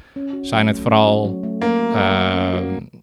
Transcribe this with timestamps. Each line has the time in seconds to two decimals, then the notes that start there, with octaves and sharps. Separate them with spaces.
0.16 C#4
0.33 F#4
0.52 F#3
0.70 A3
0.88 C#4
1.07 F#4
1.24 F#3
1.43 A3
1.61 A#3 C#4
1.79 F#4
1.97 F#3
2.16 A3
2.34 C#4
2.53 F#4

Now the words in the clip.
zijn het vooral, uh,